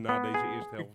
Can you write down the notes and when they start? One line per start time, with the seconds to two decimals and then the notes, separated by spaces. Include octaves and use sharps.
0.09 B3
0.34 G#4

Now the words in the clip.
na deze eerste helft...